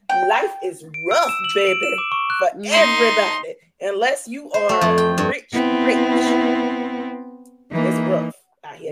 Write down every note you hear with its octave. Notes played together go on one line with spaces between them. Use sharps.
G5
D7
E6
E7
F#7
D7
E7
D6
C#6
F#6
D#4 C6
C5
A3
F2
G5
G2
B3 C4 E4
E3 A#3 D#4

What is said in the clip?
Life is rough, baby, for Mhm. everybody. Unless you are rich, rich. It's rough out here.